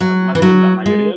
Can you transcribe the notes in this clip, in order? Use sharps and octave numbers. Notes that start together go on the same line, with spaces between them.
F#3
E3
F#3
G#3